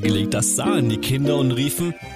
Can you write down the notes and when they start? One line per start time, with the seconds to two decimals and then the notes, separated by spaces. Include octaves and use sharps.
0.03 G3 A#3 D#4 A#4
0.64 A3 D4 F4 C5
1.25 C4 F4 A#4 D5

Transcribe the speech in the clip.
gelegt, das sahen die Kinder und riefen,